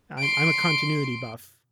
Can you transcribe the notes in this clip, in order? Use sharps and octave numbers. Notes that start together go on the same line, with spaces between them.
C6 D7